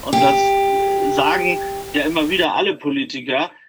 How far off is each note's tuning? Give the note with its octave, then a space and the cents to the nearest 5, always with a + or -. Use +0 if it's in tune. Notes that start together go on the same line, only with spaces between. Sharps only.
G4 +10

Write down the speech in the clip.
Und das äh, sagen ja immer wieder alle Politiker,